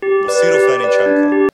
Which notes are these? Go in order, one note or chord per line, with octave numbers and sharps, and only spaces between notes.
G4
B4 D5
G4
B4 D5
D4
G4